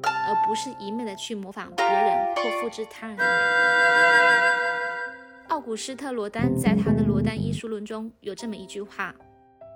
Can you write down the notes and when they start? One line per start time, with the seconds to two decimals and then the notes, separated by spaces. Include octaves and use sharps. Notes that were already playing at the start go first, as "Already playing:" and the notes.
0.04 A5 F6
1.78 F4 G4 A#5
2.36 F4 D5 C#6
3.19 B4 F5 G6
6.39 E1 C3
6.65 F#1 C#2 F#2 G#3
6.86 D#2 B2 G#3 A3
7.37 G1